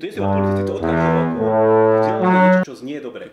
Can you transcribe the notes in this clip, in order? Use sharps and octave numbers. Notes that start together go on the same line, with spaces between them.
G2
E2
A2
F#3